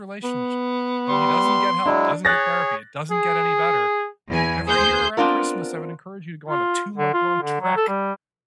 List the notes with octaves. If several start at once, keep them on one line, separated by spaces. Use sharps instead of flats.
B3
G3 C6
F#3 G#3 D4 E4
G#4 C#5 F#6 A6 A#6
G#4
E2 G#5
D2 G#4 C5 G6
B3 C4 D4 F4 A#4
F4
D3
F4
D3
F#3
A4
G3